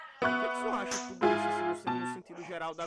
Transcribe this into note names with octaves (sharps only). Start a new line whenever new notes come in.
B3 E5 C#6 F#6
G#2 E4 F4 G#4 G#5
B2 A5